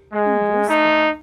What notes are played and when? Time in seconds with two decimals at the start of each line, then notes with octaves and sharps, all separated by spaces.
0.13 G#3
0.67 A3 D#4